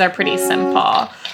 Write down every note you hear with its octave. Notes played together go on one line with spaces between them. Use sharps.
C#4 F#4